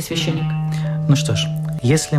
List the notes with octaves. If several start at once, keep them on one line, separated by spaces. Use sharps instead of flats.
E3
D#3
C#3
D#3